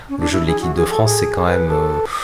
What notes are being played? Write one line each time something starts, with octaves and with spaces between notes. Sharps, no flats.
C#4
D4
E4
G#4
F#4
G#4
A4
G#4
B4
A4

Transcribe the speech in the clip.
le jeu de l'équipe de France s'est quand même euh,